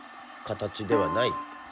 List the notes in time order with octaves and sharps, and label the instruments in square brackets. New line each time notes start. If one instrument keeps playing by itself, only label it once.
[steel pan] D4 [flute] C6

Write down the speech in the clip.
形ではない